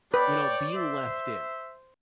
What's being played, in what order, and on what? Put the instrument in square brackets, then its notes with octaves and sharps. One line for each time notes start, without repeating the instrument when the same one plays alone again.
[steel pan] B4 [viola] C#5 D5 [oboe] G5
[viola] C5 [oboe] E5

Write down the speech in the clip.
you know, being left in